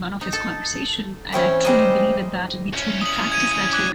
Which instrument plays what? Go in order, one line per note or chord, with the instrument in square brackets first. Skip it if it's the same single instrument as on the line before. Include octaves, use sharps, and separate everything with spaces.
[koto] D#4
A4
E3 C4 C#4 E4
G3 G#3 D#4 C5 D#5
[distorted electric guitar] C2 C#4
[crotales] D#6 F#7
G#6 D#7
D6 F#6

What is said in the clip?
one of his conversation, and I truly believe in that, and we truly practice that here,